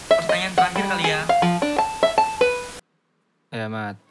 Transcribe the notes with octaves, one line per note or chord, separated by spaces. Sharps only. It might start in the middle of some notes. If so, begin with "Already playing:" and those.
E5
D#5
F#5
G3
G#4
F5
F3
D4
A5
E5
A5
B4